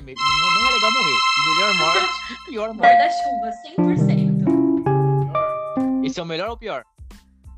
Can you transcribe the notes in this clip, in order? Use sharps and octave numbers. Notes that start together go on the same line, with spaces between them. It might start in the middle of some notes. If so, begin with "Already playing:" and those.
C6 E6
F5
F3 D4 F4
C3 D#3 G3
C#4 E4 F4
C#3 G4 G#5
D#5 D6
C4